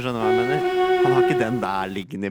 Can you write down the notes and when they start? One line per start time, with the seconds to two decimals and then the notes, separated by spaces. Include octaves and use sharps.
0.22 F#4
0.63 F#4